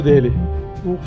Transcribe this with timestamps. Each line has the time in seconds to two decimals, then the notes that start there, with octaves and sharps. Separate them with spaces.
0.08 C3 F3
0.29 D2
0.36 F3